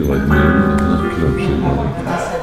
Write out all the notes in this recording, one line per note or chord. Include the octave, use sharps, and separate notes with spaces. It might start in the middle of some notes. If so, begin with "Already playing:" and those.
C2 G#3
G3 G#3 B3 C#4 F#4 G4
F4 G4